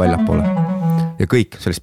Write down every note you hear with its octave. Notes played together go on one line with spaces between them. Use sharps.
B3
A3
G#3
F#3
E3
F#3
E3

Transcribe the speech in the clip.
väljapoole. ja kõik, sellest